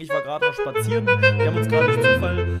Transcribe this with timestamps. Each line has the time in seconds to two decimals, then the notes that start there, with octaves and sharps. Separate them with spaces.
0.10 C#5
0.42 B4
0.59 G#4
0.75 A2 A4
0.91 A#4
1.07 G#2 B4
1.23 C5
1.39 A2 A#4
1.56 A4
1.72 B2 A#4
1.81 B4
1.88 A4
1.97 A#4
2.04 F2 C5
2.37 A4